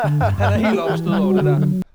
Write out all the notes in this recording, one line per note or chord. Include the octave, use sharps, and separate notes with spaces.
D3
G2
G2
A3
G4
E3
G3
F#4
D3
F#3